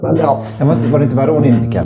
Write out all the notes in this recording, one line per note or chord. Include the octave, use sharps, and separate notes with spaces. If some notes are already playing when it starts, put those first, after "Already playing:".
A2
A#2
A#2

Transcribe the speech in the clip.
Men ja. Var det inte Baron Indica?